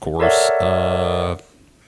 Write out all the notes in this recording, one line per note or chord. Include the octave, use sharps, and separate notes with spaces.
A4 A#4 C#5 D5 E5 F#5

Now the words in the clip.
course, uh,